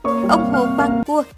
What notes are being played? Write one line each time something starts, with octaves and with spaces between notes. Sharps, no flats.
A#3 C#5 C#6
G3
F5 F6
C3
F5 F6
C3
A#3 F5 F6